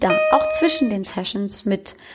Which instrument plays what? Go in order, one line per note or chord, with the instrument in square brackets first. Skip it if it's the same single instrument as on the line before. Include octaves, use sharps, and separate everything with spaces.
[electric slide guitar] D#5